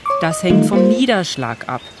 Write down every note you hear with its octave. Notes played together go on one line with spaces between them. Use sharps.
C#5 C#6 D6
D#5
D#3 E3 G3 A3 D#4 F4
A#3 F4 C5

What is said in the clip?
Das hängt vom Niederschlag ab,